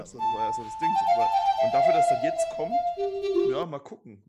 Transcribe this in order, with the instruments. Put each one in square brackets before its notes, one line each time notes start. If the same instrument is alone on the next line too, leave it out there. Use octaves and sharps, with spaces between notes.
[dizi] A5
A5
G5
F5
A5
G5
G5
E5
F5
E5
F5
E5
E5
E5
F5
G4
G4
F4
G4